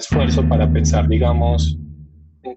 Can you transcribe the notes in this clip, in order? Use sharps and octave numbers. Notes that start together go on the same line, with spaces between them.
D#2 D3 A3 B3